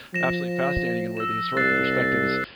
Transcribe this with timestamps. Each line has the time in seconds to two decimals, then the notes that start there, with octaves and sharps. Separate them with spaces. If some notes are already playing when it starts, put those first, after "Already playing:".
0.14 F3 A#6 E7
1.17 E6 E7
1.57 C2 F#6 A6 C7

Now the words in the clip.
absolutely fascinating and where the historical perspective is